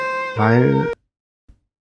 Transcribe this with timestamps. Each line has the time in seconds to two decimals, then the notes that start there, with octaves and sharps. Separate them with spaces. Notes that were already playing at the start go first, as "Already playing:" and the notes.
Already playing: C5
0.39 A#4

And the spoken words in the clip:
weil